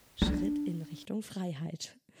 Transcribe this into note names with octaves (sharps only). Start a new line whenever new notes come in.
D4